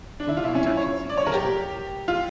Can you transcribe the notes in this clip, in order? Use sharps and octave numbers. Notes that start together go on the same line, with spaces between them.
D4
E4
F4
E4
C#4
E4
C#5
D5
C#5
A#4
G4
F4